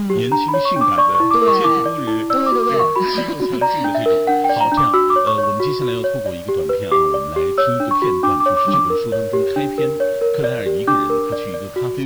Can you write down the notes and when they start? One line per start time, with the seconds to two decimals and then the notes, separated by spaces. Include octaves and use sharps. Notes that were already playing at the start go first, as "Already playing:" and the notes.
0.10 G4
0.31 D4 A#5
0.48 B5
0.54 C#5
0.65 C#6
0.76 D4
0.81 D6
0.98 D5 C#6
1.15 C#6
1.20 E4
1.31 D6
1.42 A#4
1.48 C#6
1.64 E4 D6
1.86 D5
2.08 E4
2.30 D5 E6
2.46 D6
2.52 F#4
2.63 D6
2.74 A#4
2.79 C#6
2.96 F#4 B5
3.18 D5
3.40 F#4
3.61 D5 A#5
3.84 D4
3.95 E5
4.06 A#4
4.27 D4 F#5
4.44 G5
4.49 D5
4.61 A#5
4.72 D4
4.77 D6
4.94 F#4 E6
5.10 D6
5.16 C#5
5.27 C#6
5.38 C#5
5.43 C#6
5.60 F#4
5.82 F#4
6.04 C#5
6.26 D5
6.48 G4
6.69 B4
6.91 G4 D6
7.14 D5
7.36 G4
7.58 C#5 E6
7.80 D4
7.91 C#6
8.02 F#4
8.23 D4 D6
8.40 D6
8.46 C#5
8.57 D6
8.68 D4
8.74 D6
8.90 A#4
9.12 C#5
9.33 G4
9.56 D4
9.78 A#4
10.00 C#5
10.21 A#4
10.44 D5
10.66 G4
10.87 D4 D6
11.10 A#4
11.32 D5
11.54 D5
11.76 F#4